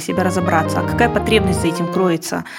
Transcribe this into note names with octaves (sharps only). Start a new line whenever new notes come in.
C5
G2
C#5
G2
D#5
D#3 C5
A#4
D#2
G#4
D#2
F4
G#2 G4
A#4
F3
C5
F3
C#5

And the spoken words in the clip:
себя разобраться. А какая потребность за этим кроется?